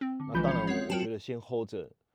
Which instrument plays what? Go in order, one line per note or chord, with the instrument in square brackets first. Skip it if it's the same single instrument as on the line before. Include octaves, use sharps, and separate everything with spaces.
[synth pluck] C4
[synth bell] D3
[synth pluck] A#1 E3 G#3 [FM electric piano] F3 B5 G6
[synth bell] C#4 F4
[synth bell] G#3 C4 F#5 [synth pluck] C#5
[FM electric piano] F#3 [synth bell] F4 F#4 A5 [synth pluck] A#4 G5 E7